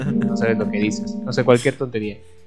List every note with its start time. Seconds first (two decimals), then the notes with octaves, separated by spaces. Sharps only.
0.05 G3 G#3 A#3